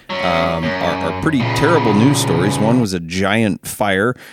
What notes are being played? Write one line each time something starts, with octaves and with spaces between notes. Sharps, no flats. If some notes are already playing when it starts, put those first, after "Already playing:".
F#3 C#4
F#2
E2 A#2 C#3